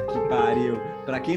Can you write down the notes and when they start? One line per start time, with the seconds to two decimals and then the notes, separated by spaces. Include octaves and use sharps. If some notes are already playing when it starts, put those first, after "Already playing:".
Already playing: C5
0.08 G#4
0.15 A4
0.30 A4
0.38 G#4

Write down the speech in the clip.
que pariu. Pra quem